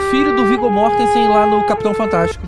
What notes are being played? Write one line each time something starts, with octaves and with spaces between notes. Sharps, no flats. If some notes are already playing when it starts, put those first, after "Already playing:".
Already playing: G4
G#4
A4